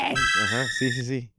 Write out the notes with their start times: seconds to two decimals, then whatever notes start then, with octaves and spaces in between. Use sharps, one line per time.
0.15 E6 G6 G#6 B6
0.47 A6 A#6